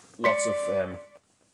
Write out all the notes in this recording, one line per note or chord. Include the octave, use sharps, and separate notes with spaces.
D5 C6 B6 C#7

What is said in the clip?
lots of um,